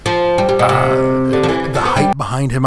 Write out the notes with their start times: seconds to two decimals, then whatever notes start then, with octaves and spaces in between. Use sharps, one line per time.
0.06 F3
0.38 G3
0.49 G3
0.59 B2
0.69 C3
1.33 D3
1.43 F3
1.49 E3
1.75 F3
1.85 B3
1.96 G3